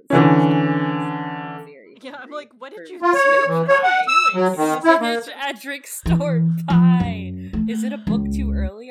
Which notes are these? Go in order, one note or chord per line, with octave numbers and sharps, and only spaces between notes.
D3 E3 C#4
F4
C#5
E3
C#5
F#5
E6
F#3
D#3
E4
A#3
E3
F3
F#2
A3
C#2